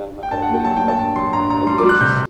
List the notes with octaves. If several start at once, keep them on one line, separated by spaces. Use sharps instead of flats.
G5
G2 A5
F#5
A#3
G5
F#3 A5
G5
A#3
A5
G2 A5
F#3 C6
G2 A#5
G2 A#5
G3 C6
G3 D6
F#6
C3 G6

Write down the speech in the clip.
las mismas características. Entonces,